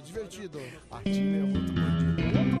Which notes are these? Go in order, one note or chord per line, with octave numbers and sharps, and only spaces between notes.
G3
F2
E2
A#1 A#2 E3
C3 G3 B3 C4